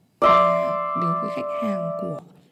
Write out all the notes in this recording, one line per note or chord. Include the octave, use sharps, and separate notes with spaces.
D5 E5 C6